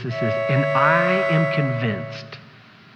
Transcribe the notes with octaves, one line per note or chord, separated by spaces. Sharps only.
C#5 E5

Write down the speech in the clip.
it says, And I am convinced